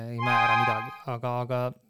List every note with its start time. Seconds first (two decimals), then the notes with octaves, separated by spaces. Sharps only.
0.19 C6
0.23 G#5
0.26 D#6
0.29 G5